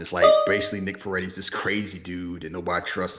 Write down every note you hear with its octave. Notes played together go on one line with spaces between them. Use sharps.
D5 D#5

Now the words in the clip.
It's like basically Nick Peretti's this crazy dude that nobody trusts.